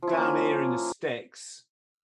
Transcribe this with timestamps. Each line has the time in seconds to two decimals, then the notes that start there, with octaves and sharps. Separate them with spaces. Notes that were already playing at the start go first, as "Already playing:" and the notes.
0.02 F3
0.07 E4
0.12 C#4
0.17 A#3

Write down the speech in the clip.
down here in the sticks,